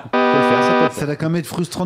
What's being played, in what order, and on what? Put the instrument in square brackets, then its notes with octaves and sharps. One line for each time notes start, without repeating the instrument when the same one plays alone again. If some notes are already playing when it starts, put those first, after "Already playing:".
[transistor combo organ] B3 G4 D#5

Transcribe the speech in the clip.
peut le faire, ça peut le Ça faire. doit quand même être frustrant.